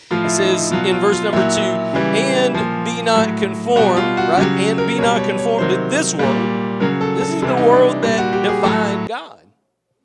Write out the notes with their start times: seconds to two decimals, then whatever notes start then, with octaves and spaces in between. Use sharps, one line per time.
0.11 A2 F3 F4
0.24 E4
0.38 D#4
0.52 E4
0.71 B2 F#3 F4
0.92 F4
1.12 F4
1.33 A#2 F#3 E4
1.93 C#3 E3 G3
2.54 A#2 F3
3.15 A2 F#3
3.76 B2 G3 F#4
3.96 F4
4.17 F#4
4.37 C#3 F#3 G4
4.78 A#4
4.98 B2 G3 C#5
5.18 C#5
5.39 C#5
5.59 C3 D#3 F#3 C5
6.19 A#2 G3
6.80 C#3 F#3 A#4
7.01 A4
7.21 A4
7.42 C3 E3 G3 A4
7.57 D#4
7.73 D4
8.03 A#2 G3
8.18 F#4
8.33 G4
8.49 G#4
8.63 A2 F#3 A4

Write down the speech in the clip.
It says in verse number two, and be not conformed, right? And be not conformed to this world. This is the world that defied God.